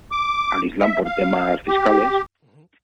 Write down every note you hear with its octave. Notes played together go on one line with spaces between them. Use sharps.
D6
E5
F5
G4